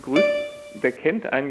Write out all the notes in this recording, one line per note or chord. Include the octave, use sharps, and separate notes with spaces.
D5